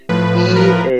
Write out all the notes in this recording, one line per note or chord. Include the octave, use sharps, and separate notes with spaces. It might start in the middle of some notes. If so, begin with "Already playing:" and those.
A2 F3 B4
A2 F3
A#4
A#4